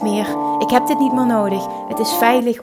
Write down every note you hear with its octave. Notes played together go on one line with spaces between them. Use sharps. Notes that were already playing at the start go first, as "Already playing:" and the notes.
Already playing: E3 A#3 D4
D3
A3
C3
G3 A#3 C4
A2 D4
F3 F4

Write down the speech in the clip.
meer. Ik heb dit niet meer nodig. Het is veilig